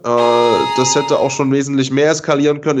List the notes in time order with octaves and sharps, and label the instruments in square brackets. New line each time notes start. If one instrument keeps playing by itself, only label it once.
[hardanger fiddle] G#4 A#5